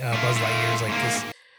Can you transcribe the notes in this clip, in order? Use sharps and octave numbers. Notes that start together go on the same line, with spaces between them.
A3 F4
A3 F4
G#2 A#3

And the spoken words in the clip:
Uh, Buzz Lightyear's like this,